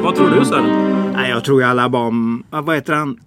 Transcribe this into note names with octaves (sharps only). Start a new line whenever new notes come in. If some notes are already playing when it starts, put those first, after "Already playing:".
Already playing: D3 F#3 A3 C4
D4
G3 C4 D#4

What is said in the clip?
Vad tror du Sören? Nej, jag tror Alabama, ah, vad heter han?